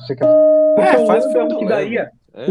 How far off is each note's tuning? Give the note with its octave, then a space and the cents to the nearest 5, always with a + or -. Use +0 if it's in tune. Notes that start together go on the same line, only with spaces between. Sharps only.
D4 +25 D#5 +0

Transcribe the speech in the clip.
Você quer... Porque É, o Lando é filme um que Lando. daria. É.